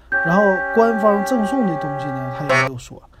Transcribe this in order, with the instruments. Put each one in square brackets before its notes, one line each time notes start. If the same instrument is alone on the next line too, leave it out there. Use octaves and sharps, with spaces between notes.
[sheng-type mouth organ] C#4 G4 [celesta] G6
[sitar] C3 [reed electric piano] C5 C#6